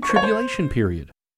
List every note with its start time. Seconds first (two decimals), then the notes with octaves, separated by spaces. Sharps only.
0.02 C#6
0.09 C5
0.16 C#5
0.23 C5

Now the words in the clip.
tribulation period.